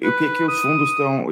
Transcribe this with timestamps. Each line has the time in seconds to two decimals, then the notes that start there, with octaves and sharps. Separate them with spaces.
0.04 B4
0.49 D#6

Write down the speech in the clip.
e o que que os fundos estão,